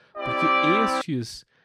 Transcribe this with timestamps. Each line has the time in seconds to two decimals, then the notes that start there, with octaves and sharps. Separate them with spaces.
0.17 G3 C4 E4 G4 D5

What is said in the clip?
porque estes